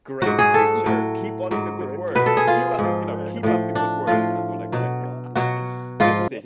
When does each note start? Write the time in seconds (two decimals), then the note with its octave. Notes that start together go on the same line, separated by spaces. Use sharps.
0.22 G#2 F#3 F#4
0.39 G#4
0.54 A4
0.86 A2 F#3
1.51 G#2 F#3
2.15 B2 F#3 B4
2.26 A4
2.37 G#4
2.47 F4
2.79 G#2
2.84 F3
3.43 A2 F3
3.75 D4
4.07 A2 F3 F4
4.72 B2 F#3
5.36 B2 F#3 F#4
6.00 G#2 F3 F4